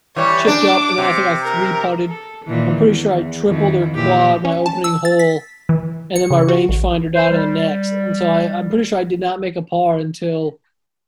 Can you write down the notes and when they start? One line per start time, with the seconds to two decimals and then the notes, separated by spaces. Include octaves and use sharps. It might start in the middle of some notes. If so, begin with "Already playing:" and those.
0.16 E3 G3 C#5
0.47 D4 D6
0.98 C3
1.43 A#4
2.09 A4
2.45 A#2 D#3 E3
2.77 E2
3.15 E2
3.47 F2 D#3 E4
3.95 A#2 E3 G4
4.45 C#4
4.66 A5
4.84 E6
5.05 A6
5.19 B6
5.69 E3
6.16 C#7
6.30 C#3
6.49 F#4
6.69 A1
7.14 C5
7.30 G3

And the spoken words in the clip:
chipped up, and then I think I three putted. I'm pretty sure I tripled or quad my opening hole, and then my rangefinder died on the next. And so I, I'm pretty sure I did not make a par until